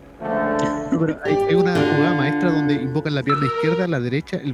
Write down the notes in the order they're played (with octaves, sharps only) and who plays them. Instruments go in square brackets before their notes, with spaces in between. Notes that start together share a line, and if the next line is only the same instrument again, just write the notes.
[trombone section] C#2 F3 A3 [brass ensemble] D3
[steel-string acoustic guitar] G4 D5
[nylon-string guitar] D3 [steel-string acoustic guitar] F4 F#4
[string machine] A#4 [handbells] E6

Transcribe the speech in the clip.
No, pero hay, hay una jugada maestra donde invocan la pierna izquierda, la derecha, el